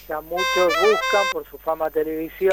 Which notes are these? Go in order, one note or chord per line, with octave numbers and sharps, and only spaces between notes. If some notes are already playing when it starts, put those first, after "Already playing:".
C5
D5
E5
D5
E5
C5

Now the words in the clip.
ya muchos buscan por su fama televisión.